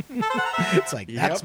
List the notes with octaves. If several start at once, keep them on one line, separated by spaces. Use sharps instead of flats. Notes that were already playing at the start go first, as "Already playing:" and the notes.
A4
C5
F#5
A#5
E5